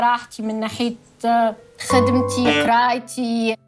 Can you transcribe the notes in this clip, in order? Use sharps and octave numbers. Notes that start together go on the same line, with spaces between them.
G2 B4 C6 C#6
D3